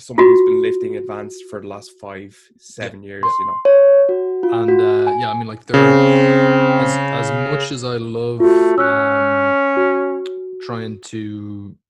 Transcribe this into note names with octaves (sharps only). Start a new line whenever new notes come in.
F4 F#4
C6
C#5
F#4
F4
F#4
G#5
C#3 C4
A3 F4 F#4
C#4 E6 F#6
F#4